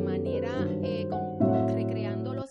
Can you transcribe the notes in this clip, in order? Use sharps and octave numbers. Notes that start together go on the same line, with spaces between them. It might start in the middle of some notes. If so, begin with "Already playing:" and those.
Already playing: F#2 D#3 F#3 B3 G4 A4
A4
C5
B4
G2 D#3 F#3 C5
C5
F#5
A2 F#3 C4 E5
F#5
E5